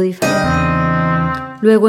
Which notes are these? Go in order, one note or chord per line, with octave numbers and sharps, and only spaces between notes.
C#3 D4 D#5 G5
E2 C4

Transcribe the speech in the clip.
diferente. Luego